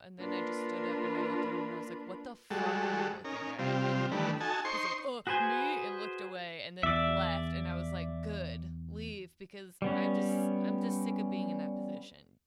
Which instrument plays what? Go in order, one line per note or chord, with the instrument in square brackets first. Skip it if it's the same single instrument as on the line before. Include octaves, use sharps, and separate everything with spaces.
[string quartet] A#3 D4 F4 A#4 B4
[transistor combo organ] G3 G#3 F#4 A4
C#4 D#4 A#4
C3 G3 C4 F4
D#3 E3 G3 A3 D4 B4
D#4 F#4 A4 G#5 A5
D#4 C5 C6 C#6
[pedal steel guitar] F#4 G#4 B4 C5 G#5
[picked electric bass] E2 [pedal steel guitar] D5 E5
[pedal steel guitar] G3 B3 C#4